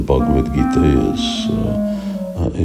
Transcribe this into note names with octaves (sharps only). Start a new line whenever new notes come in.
A#3
C4
C4
A#3
A#3
A3
G#3
G3
F#3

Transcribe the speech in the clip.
Bhagavad Gita is. Uh, a